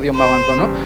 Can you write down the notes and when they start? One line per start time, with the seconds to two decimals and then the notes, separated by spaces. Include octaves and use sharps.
0.14 F1 C5
0.57 E2 C#3 E3 G3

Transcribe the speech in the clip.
Dios me abandonó.